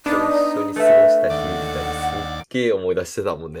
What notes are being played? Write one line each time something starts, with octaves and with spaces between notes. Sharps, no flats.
B3 D4 D#4
A3 B4 E5
D#2 D5 F#5